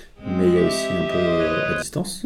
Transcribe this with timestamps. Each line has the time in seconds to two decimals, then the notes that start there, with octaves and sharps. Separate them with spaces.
0.19 G#3 C4
0.56 G4 E5
1.06 C5 D#5
1.39 B4 C#5